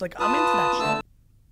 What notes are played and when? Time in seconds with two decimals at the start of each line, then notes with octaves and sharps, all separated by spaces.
0.20 F4 B4 A5 D#6
0.80 D3 A3 A5 E6